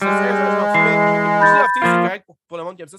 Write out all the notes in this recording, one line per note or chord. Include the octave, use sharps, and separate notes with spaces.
G3 G#3
E3 C7
B5 G6 A6
F3 A#3 F4